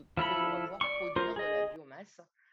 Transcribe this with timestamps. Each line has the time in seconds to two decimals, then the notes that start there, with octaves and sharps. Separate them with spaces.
0.17 F3 E4 A4 B5
0.81 D5 C#6
1.16 F4 A#4 C5
1.36 G#4 D#5